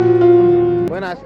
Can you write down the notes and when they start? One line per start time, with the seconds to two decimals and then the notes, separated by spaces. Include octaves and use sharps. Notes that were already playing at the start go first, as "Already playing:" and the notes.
Already playing: A#2 F3 F#4
0.21 F4